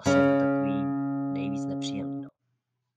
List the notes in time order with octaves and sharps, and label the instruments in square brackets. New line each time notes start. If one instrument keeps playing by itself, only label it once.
[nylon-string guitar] C#3 C#4